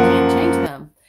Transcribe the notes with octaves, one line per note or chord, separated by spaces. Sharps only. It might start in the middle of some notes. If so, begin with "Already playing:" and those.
Already playing: F#2 F3 A#3 F#5